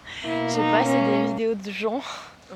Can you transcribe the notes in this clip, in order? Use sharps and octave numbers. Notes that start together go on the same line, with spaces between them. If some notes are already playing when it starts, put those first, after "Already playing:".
B2 A#3 E4
D#4
C#4